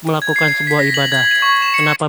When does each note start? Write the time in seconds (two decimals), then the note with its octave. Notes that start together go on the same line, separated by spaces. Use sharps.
0.22 G#6
0.36 C7
0.67 B6
0.79 A#6
0.94 F#7
1.12 G#6
1.42 C#6
1.62 E7
1.74 C#7